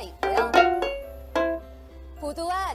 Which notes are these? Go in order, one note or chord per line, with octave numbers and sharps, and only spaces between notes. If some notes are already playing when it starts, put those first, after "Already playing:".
G4
A#3
F4 F#4 F5
C#5
E4 C5